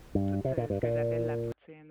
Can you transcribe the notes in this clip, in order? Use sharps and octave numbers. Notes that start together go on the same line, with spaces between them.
G2
C3
A#2
G2
A#2